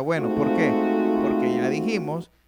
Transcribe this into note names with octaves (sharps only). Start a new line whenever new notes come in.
G#3 A3 C4 D#4 F4 F#4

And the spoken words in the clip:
bueno. ¿Por qué? Porque ya dijimos